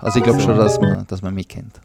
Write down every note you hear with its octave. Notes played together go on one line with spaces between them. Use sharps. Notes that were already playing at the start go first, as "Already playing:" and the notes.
F5 B5 D#6
F#4 A#4 F#5 B5
C#3 C#4 G5
B2 D#5
G4 G#4 D5 D#5 G#5
A2 D3 G3 B4 G6 A6